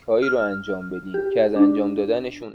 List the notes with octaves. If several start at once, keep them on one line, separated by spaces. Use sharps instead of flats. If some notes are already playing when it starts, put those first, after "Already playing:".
F6
G4
D4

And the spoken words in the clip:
هایی رو انجام بدیم که از انجام دادنشون